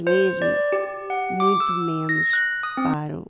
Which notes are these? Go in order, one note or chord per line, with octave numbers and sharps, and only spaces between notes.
C5
D5
G4
F#5
D6
E6
A#6
F#6
D#6
C4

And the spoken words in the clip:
mesmos, muito menos para